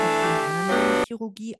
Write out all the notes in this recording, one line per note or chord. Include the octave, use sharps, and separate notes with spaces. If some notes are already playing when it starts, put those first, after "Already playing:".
Already playing: E3 A3 D4
G4
G2 F#3 B3 D4